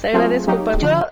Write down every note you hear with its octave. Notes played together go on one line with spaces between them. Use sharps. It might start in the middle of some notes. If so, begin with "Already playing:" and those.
F#3 A3 C4 F4 G#4
F#3 A#3 D#4 G4
D3 F3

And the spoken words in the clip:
Te agradezco, Pablo. Yo